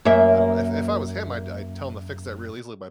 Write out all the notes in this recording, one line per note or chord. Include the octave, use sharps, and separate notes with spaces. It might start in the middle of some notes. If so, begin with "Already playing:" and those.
F#2 A#3 E5